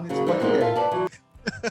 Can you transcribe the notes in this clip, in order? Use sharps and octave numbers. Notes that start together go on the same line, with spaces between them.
C#3 F#3 A#3
E3 F3 G3 D#4 E4
G3 G#3 B3 C4 D#4 A#4
F4 A#4 E5 A5
B4 D5 A5
E3 F#3